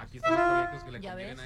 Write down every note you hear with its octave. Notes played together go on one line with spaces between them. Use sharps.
E5
E4
F4